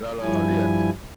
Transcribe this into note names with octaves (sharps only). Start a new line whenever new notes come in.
G2 F3 G3 E4 G#5